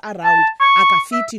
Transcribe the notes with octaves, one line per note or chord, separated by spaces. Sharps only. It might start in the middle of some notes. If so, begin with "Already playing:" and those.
A5
C#6
E5